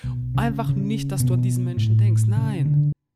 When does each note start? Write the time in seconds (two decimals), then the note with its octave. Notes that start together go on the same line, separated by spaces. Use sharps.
0.04 B1
0.35 C#3
0.69 C#3
1.20 B2
1.77 A2
2.36 C#3
2.66 D3